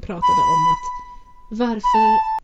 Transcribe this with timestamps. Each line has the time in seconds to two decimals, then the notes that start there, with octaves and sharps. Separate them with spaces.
0.23 B5
1.84 B5
1.94 A5